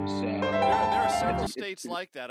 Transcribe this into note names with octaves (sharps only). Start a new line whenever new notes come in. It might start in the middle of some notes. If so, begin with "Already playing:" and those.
Already playing: G2 D3 G3
C5
E5
G5
A5
A5
G5
E5
F5
D2 C3 F3